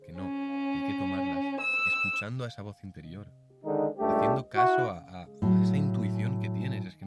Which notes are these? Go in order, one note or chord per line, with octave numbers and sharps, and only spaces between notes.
C#4
E6
D3 D#3 G#3 D#4
C#2 G3 A3 D4 G4
E4 F#4
A2 F#3